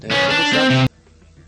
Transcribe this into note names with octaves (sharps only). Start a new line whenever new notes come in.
B3 C#4
D4
C4
C3